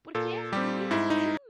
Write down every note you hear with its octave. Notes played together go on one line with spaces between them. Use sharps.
A#2 A4
G3 C4 G4
G#2 E4
D#4